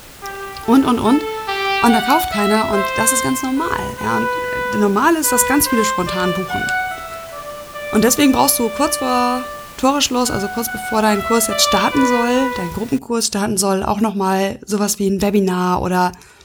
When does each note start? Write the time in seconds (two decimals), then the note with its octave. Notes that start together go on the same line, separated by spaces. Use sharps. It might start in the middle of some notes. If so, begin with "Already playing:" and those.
0.22 G4
0.64 A4
1.06 A4
1.48 G4
1.89 F#5
2.31 E5
2.73 C5
3.56 B4
3.98 B4
5.24 B4
5.66 C5
6.07 D5
6.49 F#5
6.91 E5
7.32 D5
7.74 D5
8.16 D5
10.25 F#5
10.67 F#5
11.09 E5
11.50 D5
11.92 B4
12.34 B4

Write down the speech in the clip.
und, und, und. Und da kauft keiner und das ist ganz normal. Ja, und normal ist, dass ganz viele spontan buchen. Und deswegen brauchst du kurz vor Toreschluss, also kurz bevor dein Kurs jetzt starten soll, dein Gruppenkurs starten soll, auch nochmal sowas wie ein Webinar oder